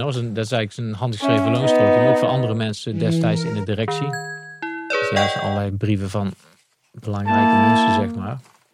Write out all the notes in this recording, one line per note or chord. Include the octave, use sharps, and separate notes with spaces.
C#4 E5
B3 D#4
E3
A#4
D#3
G#6
E4
G#4 B4 C#5 D5
D#5 F#5 G5 C#6 G6
A#3 E4 A5